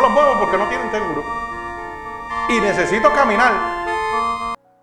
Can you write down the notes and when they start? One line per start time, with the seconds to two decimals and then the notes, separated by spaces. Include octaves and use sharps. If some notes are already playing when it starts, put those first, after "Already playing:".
Already playing: A#5 D6
0.20 A#3
0.47 F4
0.72 A4
0.99 A#3
1.25 A#3
1.51 F4
1.77 A4
2.04 A#3
2.29 A#3 A5 C6
2.56 F4
2.82 A4
3.08 A#3
3.34 A#3
3.60 F4
3.86 A4 C6 D#6
4.12 A#3
4.39 A#3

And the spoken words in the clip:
los muevo porque no tienen seguro. Y necesito caminar.